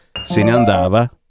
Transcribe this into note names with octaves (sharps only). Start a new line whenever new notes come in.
F7
F3
D5
F5
C#4